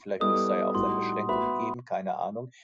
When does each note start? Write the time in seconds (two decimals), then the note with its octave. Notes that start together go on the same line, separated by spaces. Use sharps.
0.20 G3 B3 E4 A4 D#5 D#6
0.74 A2 G3 D#4 F#4 C6
1.28 B3 F#4 B4 E5 B5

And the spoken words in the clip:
Vielleicht wird es da ja auch dann Beschränkungen geben, keine Ahnung.